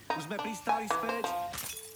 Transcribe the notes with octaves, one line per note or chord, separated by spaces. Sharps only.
D#4
D4
G#5
E3
C5
F3